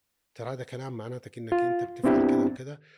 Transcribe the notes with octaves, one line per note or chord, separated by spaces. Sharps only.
F4
B3 C4 D4 E4 G4